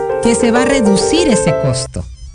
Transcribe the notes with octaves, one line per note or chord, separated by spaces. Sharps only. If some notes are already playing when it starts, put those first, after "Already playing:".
Already playing: G4 A#4
A4 C5
G4 A#4
A4 C5
A#4 D5
A4 C5
G4 A#4
A4
G4 A#4
A4 C5
A4 C5
C5 E5